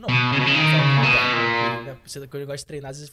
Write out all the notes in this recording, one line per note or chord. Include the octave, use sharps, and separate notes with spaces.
B2
C#3
B2
C#3
D#3
C#3
A#2
B2
A#2